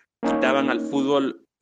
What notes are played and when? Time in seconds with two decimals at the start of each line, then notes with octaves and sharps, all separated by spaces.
0.23 A#3 C#4 D#4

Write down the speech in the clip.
quitaban al fútbol